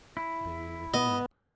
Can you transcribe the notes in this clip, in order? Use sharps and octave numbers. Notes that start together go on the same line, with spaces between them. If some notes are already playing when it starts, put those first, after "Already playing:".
E4
B3 D#5